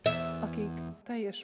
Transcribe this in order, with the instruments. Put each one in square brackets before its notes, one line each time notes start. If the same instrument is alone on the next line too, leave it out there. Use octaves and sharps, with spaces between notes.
[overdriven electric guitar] E2 [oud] E5